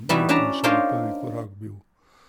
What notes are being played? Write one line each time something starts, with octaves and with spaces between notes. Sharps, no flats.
E3 G3 B3 D#4 E4 F#4
C#4 D4 B4 A5 A#5
D4 D#4 F4 A#4 C5 C#5